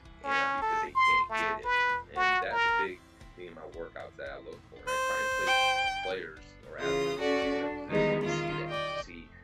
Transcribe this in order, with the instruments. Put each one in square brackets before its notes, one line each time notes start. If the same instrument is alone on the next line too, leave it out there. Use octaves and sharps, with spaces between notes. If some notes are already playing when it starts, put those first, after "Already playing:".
[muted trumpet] C#4
A4
C6
A3
B4
F#4
A#4
[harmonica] C5
[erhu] G5
[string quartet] C#3 E3 F4 D#6
C#4 F#4 A4 D5
D4
D#3 E3 G3 G#3 B3 D#4
D#3 F4
D5 D#5 G5